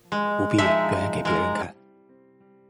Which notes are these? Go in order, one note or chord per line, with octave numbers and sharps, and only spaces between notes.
G#3
F3 G#3 D#4 E5
G#3 A#4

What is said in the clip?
不必表演给别人看。